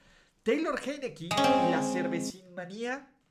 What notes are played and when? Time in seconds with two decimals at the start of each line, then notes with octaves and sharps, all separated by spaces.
1.31 G#3
1.37 C#4
1.44 C4